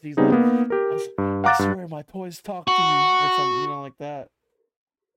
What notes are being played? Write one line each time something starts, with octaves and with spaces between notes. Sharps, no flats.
C#3 G3 B3 C4 D#4 G#4
A#3 B3 D#4
G4 A#4
G2
F5 F#5 A#5 D6 F#6 A6
G2
F#4 C#6